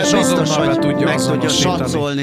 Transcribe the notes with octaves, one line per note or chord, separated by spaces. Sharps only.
G2 F3 D4
C4
D4
E4
G2 D3 F3 D4
C4
E2 D3 F3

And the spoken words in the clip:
és biztos, azonnal be tudja meg tudja satszolni,